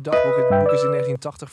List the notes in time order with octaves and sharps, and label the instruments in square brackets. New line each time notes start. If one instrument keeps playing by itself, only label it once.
[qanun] B4 [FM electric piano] D#5 E5
[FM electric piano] G2 E5 G5
D5 E6